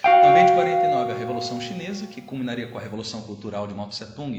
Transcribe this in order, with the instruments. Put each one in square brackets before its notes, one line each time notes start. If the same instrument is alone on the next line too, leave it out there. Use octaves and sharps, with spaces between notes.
[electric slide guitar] F#4 F5 G5